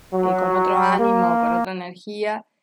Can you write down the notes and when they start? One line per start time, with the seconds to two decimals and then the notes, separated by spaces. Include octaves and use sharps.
0.13 F#3
0.98 A#3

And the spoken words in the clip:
eh, con otro ánimo, con otra energía,